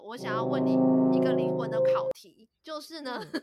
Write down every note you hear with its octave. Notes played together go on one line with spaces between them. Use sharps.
C3 D#3 F#3 G#3 C4
C5